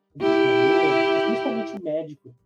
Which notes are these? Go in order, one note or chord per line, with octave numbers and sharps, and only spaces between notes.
E4 G4